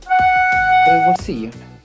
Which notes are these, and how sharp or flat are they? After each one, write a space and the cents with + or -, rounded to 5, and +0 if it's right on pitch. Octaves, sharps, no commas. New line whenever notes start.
F#5 +0